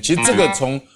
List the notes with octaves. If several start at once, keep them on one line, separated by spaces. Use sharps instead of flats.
A#2
A#3
G#2
G3